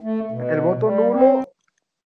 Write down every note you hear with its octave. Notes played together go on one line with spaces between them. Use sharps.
A3
B2
G3
C4